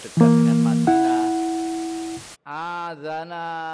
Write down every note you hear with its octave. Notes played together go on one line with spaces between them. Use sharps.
E3 A#3
E4 F#5